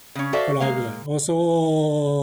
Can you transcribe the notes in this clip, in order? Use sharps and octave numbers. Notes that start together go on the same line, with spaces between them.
C#3 C#4
F#4 A4 C5 D5 E5 F5
G#3 A#3 F5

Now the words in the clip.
på lageret. Og så